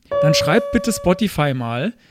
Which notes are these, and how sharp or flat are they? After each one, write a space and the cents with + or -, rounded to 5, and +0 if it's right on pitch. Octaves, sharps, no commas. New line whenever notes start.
C#5 +40